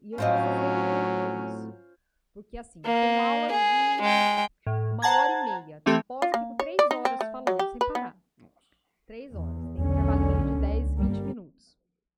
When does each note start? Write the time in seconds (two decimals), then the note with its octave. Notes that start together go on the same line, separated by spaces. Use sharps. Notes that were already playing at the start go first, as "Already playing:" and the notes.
0.18 A2 F#3 C4 C#4 F4 C5 D#5 F5
2.85 A#3
3.51 G#4
4.01 G#3 G5
4.67 A2
5.02 C5 F#5 A5 A#5 G#6
5.86 E3 A3 C4 G4 A4
6.22 F4
6.34 A#3
6.59 C#5
6.79 D5
6.91 D#4
7.05 C4
7.21 A3
7.47 F#3
7.59 G4
7.81 B4
7.95 B3
9.34 E2
9.78 B1 E2 D3 C#4
10.54 C#2
10.97 G1 G3 A#3